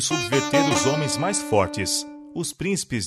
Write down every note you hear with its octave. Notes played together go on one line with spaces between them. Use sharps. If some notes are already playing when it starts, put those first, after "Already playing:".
F4
D4
C#4
F4
D4